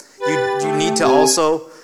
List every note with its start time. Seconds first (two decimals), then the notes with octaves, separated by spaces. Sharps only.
0.20 G4 B4 A6
0.60 A3
1.04 C3 G#5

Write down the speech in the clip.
you, you need to also